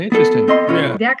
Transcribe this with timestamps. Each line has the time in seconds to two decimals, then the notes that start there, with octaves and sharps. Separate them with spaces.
0.12 B3 A4
0.48 C4 D#5 C6
0.68 B2 C#4 F4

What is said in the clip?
interesting. Yeah. That